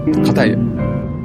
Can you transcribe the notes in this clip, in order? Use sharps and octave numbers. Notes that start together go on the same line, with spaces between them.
D#3
G3
B2
G3
A#2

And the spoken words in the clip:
硬い